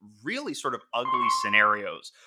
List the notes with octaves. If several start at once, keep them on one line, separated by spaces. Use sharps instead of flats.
C6
C#6
C6